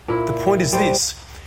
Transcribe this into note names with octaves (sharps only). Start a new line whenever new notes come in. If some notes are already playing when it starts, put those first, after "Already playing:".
A#2 E4
G3 C5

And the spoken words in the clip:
the point is this